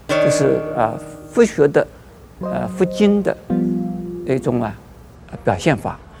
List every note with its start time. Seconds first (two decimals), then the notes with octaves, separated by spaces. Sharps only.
0.09 D#3 D4 C#5 D#5
2.41 F#3 C5 D#5
3.50 F3 G3 B3 F4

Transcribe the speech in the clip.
就是啊佛学的，呃佛经的一种啊表现法。